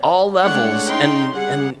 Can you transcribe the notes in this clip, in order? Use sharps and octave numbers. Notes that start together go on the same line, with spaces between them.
G#3 A3 D4 C#5 F#5
C#4 D#4 G5 C6
G3 G#4 F#5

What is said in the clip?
all levels, and, and,